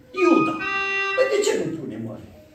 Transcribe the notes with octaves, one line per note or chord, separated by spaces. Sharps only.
D#6
G4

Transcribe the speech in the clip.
Iuda. Păi de ce nu punem oare?